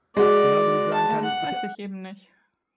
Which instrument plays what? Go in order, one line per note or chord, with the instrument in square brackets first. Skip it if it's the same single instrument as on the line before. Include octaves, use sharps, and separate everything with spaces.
[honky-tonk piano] G#3 F#4 [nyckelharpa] D5
[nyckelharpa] A5
F#5